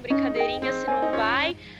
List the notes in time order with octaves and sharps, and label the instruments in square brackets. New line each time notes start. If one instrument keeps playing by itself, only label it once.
[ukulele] C#4 [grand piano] D#4
[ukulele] G#4 D#5 G5
[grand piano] C4 [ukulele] G#4
[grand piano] C4 [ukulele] C#5 G#5
[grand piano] D#4
[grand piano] C#4 [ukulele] F4